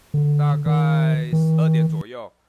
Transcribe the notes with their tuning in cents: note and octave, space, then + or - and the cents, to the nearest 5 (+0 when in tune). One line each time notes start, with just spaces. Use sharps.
D3 -5
D#3 +10
D#3 +45